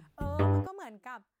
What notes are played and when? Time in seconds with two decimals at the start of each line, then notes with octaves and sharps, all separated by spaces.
0.21 F2
0.39 G2